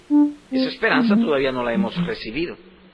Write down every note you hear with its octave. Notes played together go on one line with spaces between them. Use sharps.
D4
C4
C4
A#3
G#3
A#3
G3
F3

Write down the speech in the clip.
esa esperanza todavía no la hemos recibido.